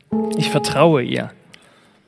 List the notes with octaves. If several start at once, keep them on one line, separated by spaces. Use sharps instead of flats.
A3 G#4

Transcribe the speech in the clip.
Ich vertraue ihr.